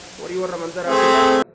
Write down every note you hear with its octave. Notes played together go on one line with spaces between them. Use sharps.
A3 C4 G#4